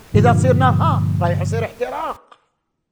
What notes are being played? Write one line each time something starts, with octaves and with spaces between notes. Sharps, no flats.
G2 A#2 D3 F3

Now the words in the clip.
إذا تصير نار ها رايح يصير احتراق.